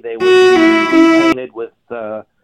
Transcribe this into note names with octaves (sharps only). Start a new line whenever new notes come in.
F#4
E4
E4